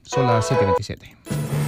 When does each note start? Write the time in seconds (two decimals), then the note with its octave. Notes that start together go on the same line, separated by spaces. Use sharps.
0.12 B3 F#4
0.32 A3
0.50 C#4 E4 B4